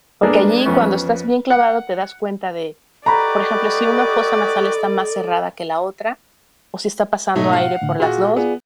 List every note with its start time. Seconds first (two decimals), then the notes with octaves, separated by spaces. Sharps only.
0.23 A#3 B3 D4 G#4 A4
0.65 F2 B3 C#4
1.50 F#5
3.06 F#4 G4 A4 B4 D5 D#5 A#5 B5
7.35 G#2 B2 F#3 A3 D#4
7.53 F5 F#5
7.82 A2 D3
8.00 A#2 F#4 G#4
8.36 B3 F4 G#4 D5